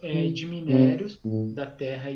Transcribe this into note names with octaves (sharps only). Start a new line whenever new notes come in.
E3
C3
A2